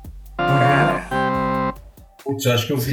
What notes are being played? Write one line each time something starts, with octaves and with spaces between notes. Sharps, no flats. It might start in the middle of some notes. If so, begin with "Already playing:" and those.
D3 F3 C4 F4 F5
C3 G3 C4 G4 G5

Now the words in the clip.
Uhum. Cara. Putz, acho que eu vi.